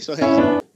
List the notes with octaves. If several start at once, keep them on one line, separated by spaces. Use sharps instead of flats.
C#4 E4
B3 D4